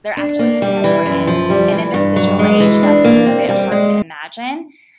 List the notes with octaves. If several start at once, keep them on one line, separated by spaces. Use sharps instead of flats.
D4
A#3
G3
E3
F#2
F3
G3
E3
G2
F#3
G#3
E3
D4
A#3
C4
G3
G#3